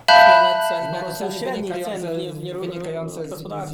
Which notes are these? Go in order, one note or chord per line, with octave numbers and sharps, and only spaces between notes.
E5 F5 A5 B5 F#6 G6